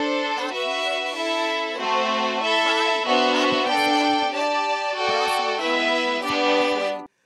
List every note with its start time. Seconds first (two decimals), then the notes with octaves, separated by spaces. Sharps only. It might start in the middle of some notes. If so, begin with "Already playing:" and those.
Already playing: D4 A4 C5
0.51 F#4 B4 E5
1.15 E4 A4 E5
1.79 A3 C4 F#4 C5
2.42 E4 A4 E5
3.05 B3 D4 F#4 C5 E5
3.68 D4 A4 D5 G5
4.32 G4 D5 A5
4.95 F#4 A4 D5 G5
5.58 B3 E4 B4 E5
6.22 B3 D4 G4 D5